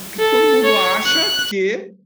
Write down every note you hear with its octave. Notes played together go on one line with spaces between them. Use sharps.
A4
C#5
F#6